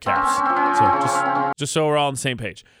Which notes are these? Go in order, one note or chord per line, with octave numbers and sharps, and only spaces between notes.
A#3 C4
C#4
C4
C#4
F3 C4
C#4
C4
C#4
C4
C#3 C#4
C4
C#4
C4
C#3 C#4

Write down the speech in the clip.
caps. So just just so we're all on the same page.